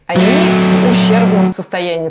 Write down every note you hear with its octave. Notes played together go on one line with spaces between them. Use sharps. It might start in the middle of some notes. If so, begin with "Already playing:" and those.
F#3 A3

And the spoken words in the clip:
они в ущербном состоянии.